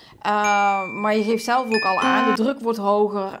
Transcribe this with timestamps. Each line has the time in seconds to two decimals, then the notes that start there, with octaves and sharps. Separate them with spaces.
0.44 D7
1.72 A6 D#7
2.02 C4 F#5 C6